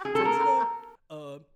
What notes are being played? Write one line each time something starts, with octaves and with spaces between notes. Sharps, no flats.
G#4
A4
A#4